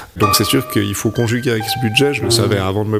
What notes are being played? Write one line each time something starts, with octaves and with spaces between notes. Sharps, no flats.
D#5 D6
G6
G5
A#2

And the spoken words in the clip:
Donc c'est sûr qu'il faut conjuguer avec ce budget, je le savais avant de me